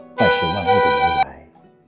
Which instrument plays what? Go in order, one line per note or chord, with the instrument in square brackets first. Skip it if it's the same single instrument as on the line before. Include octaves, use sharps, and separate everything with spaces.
[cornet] B4 [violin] G5
[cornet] B4 [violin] G5